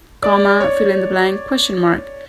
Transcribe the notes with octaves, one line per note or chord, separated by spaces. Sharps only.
D5
C#5